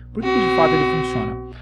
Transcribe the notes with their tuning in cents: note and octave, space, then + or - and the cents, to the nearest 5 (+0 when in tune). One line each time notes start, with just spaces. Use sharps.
C4 -25 F#4 +30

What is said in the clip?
Por que, que de fato ele funciona?